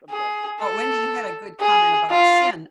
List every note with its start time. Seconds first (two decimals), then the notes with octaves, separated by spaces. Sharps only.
0.11 G#4
0.60 A4
1.61 G#4
2.10 F4